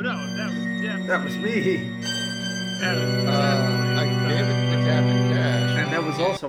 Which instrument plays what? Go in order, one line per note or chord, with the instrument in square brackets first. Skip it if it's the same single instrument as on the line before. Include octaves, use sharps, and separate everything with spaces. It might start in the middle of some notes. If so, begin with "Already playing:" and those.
Already playing: [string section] A#2 F#3
G6
A#6
G6
G6
B2 G3 F#6
G6
G6
F#6
C#3 E3 G3 D6